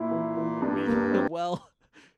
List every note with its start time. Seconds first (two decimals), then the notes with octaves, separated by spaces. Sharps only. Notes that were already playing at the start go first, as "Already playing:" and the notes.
Already playing: A#2 E4
0.11 E3
0.37 E3
0.62 G2 D4
0.87 A#3
1.12 C4